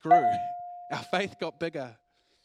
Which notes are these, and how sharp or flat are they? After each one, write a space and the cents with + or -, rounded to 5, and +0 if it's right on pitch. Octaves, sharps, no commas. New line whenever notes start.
F5 +20